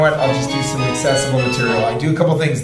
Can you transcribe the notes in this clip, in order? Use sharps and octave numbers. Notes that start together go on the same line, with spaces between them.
C#4 E4 A4 A5
D#4 G#4 C#6
B3 D#4 G#4 D#6
C#4 G#4 F#6
B3 F#4 A4 E6
A3 D#4 F#4 A4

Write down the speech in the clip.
what? I'll just do some accessible material. I do a couple things.